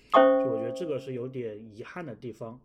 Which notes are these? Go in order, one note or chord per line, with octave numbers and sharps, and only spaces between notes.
C#4 C5 E5 G5 C#6 D#6